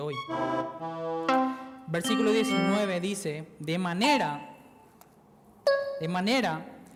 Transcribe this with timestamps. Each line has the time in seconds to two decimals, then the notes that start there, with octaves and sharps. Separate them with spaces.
0.12 C#6
0.29 D#2 C3 E4
0.80 E3
1.29 C4
2.04 C4 D6 A#6 G7
2.49 G3 C#7 G7
4.04 A5
5.67 C#5